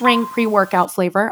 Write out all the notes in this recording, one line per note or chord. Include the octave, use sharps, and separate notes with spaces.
C6